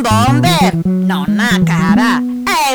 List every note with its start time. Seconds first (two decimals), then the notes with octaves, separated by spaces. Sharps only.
0.11 G#2
0.27 B2
0.44 E3
0.61 F#3
0.73 E3
0.85 F#3
1.28 G#3
1.51 F#3
1.62 E3
1.79 F#3
1.89 G#3
1.95 B3